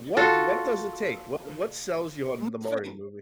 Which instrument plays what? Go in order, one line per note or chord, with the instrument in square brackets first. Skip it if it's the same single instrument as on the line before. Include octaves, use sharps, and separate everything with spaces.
[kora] F4 F#4 A4